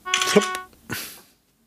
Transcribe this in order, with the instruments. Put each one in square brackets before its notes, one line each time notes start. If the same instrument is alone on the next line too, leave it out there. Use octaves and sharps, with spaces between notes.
[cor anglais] F#4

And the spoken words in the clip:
flupp.